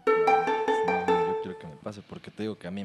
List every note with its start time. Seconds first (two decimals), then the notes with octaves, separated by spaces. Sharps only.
0.07 A4
0.27 G5
0.47 A4
0.68 A4
0.88 G5
1.08 A4